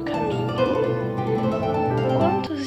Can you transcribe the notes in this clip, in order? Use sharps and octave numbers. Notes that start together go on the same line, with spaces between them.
E2 A5
B2 F5
F4 D5
C5
D4 B4
A4
B2 F4
G3
B2 G4
A4
A3 D5
C5
E2 E5
G5
D4
A5
B2
F5
C4
G5
G3 A5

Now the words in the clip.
caminho. Quantos